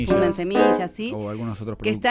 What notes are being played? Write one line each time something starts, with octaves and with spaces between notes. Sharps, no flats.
G3
B3 D#4 G#4 C5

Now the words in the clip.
se consumen, semillas, ¿sí? O algunos otros que productos.